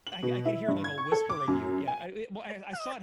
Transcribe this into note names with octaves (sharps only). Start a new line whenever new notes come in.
F#7
B2
E4
G2
G#6
C#6
A4
D6
F#2
G#5